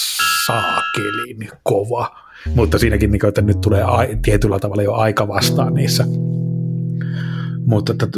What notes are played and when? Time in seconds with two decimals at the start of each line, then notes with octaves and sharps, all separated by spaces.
0.19 E6 F6 G#6 E7 F7 G7
2.46 D#2
2.81 C#2
3.39 F#2
4.15 E1
5.41 B2 E3